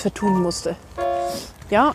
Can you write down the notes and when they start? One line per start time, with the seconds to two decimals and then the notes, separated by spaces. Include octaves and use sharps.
0.21 G1 A#5 A6
0.35 D6
0.98 F4 C#5 E5